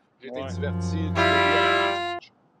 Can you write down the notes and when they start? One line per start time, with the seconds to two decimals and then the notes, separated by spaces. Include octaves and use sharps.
0.38 F#2 F3
1.16 G3 E4 F4